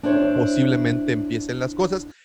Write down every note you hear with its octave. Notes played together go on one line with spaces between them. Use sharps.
D4 E4 C5 C#5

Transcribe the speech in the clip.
posiblemente empiecen las cosas.